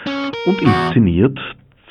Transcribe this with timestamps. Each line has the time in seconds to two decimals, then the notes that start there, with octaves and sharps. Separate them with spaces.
0.07 C#4
0.34 A#4
0.65 E2 F#4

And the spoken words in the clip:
und inszeniert